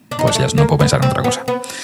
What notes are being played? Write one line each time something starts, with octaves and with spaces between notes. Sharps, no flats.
D4
D#4
D4
A3
A#3
B3
C4
B3
B3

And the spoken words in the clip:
pues ya no puedo pensar en otra cosa.